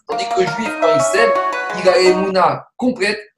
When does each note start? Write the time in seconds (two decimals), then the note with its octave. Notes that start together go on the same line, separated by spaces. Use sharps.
0.12 A#3
0.31 A#3
0.47 A#4
0.66 D#4
0.82 E5
0.99 C#4
1.18 C#5
1.35 F#4
1.52 B4
1.70 G#3
1.87 F#4
2.06 D#4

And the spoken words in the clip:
Tandis que le juif quand il sème, il a émouna complète